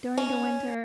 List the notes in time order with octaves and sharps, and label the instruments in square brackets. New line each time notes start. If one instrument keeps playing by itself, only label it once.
[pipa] C#4